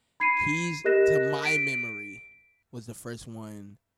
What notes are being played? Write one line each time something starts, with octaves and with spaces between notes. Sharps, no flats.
B5 G#6 C7 C#7 D#7
G4 A#4 D#5 F#6 A#6 E7
B6 D7